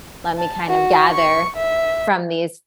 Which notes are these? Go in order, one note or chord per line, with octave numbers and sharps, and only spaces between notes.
A5
F#4
C#6
E5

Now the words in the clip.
Let me kind of gather from these